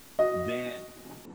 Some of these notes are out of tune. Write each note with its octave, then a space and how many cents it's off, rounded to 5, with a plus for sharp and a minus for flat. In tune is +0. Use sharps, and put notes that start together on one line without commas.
F#4 +0 D#5 +0